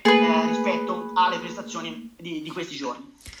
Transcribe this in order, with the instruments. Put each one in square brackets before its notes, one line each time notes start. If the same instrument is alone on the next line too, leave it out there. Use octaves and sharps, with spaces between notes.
[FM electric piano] A3 A#3 [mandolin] G#4 B4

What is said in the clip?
eh, rispetto alle prestazioni di, di questi giorni.